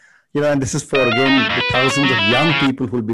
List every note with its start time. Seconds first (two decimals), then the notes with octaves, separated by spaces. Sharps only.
0.96 D#5
1.13 F5
1.25 D#4
1.38 A3
1.49 F2
1.61 B4
1.75 C4
1.90 C#5
2.03 F#3
2.19 E4
2.32 D4
2.49 C#3